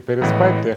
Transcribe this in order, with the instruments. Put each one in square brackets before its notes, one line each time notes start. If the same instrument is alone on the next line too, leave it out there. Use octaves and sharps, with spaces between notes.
[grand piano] A1 A2 E3 G#3 B3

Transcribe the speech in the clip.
переспать, то я